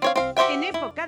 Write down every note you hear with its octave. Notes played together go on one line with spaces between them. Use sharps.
C4 C#5 F5
C4 F5
F#4 G4 C5 E5 G5
E4